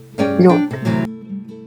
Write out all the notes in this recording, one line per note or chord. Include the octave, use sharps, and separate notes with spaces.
G2 G3 C#4 G#4 D5 G5
D4 G5
C3
D2 C3 E3 F#3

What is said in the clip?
Ļoti.